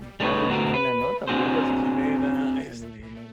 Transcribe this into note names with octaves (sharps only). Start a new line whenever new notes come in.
G3 A3 B3 D#4 B4 C#5
D3 A3 B3 C4 F#4 A#4
B4
C4 D4 F#4 G#4 C5